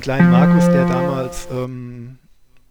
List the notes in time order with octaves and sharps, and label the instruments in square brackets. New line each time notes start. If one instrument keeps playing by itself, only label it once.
[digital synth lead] F3